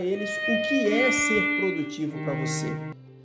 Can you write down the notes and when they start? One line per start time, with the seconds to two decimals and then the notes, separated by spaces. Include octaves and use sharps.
0.16 D#5
0.89 D4
2.09 D#3